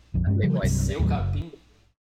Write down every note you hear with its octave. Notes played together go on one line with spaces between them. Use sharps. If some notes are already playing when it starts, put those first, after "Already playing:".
A#1 F2
G2 G#3 C#4
C#3 F3 G3
C2 G2 C3 F#3
D#2 A2 F3 F#3
F#1